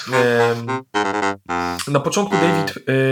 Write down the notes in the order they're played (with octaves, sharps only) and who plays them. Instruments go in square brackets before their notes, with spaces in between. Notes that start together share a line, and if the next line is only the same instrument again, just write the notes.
[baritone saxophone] C3
A#2
C3
G#2
G2
G#2
G2
F2
G2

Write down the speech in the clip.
Em, Na początku David e,